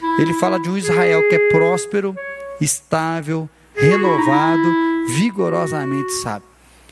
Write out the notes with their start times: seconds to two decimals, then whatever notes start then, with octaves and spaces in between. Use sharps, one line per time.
0.02 E4
0.29 E4
0.83 G#4
2.16 C#5
3.77 G#4
3.91 F#4
4.04 E4
4.18 D#4
4.31 E4
5.38 F#4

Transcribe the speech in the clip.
Ele fala de um Israel que é próspero, estável, renovado, vigorosamente sábio.